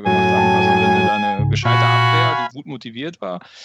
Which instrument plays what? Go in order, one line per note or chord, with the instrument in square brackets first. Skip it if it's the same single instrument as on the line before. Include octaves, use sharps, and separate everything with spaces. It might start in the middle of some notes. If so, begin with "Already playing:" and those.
[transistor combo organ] F#2 A2 F#3 [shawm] G#5
[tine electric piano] G5 A5
C2 G#2 C#3
[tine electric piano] A#2 [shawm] F#4 [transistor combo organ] F5 G#5 B5